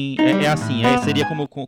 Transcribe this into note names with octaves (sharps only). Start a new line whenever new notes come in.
D#4
G3
D#2
A2
B3
G#2
G#5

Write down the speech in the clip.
É, é assim, é, seria como,